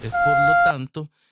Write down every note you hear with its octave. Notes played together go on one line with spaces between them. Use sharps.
F5